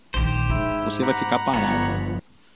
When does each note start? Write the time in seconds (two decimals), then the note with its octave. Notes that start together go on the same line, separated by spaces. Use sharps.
0.14 A#1 D#3 G4 C5
0.50 G#2 D#4 E4
1.02 F#5 A#5 B5
1.53 G1 F3 G3 B3 C#5